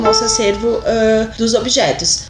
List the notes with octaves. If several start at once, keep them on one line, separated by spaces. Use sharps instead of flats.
A4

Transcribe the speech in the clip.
nosso acervo uh, dos objetos.